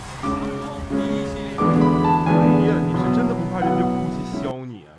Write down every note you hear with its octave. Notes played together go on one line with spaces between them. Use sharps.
C#3 G#3 C#4 D6
C#3 G#3 C#4
E2 D3 G#3 B3 D4 D6
B5
A5
E2 D3 G#3 B3 D4 G#5
B2 F#3 B3 E4
B2 F#3 B3 E4 F#5
G#3 C#4 E4